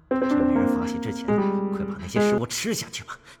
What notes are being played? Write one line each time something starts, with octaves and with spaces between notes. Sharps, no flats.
C4
C4
D4
C4
A#3
G#3
G3
G#3